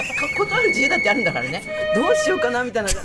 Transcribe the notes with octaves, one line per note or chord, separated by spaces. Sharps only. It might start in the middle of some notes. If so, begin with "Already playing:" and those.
C#7
D#5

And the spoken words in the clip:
断る自由だってあるんだからね。どうしようかなみたいな。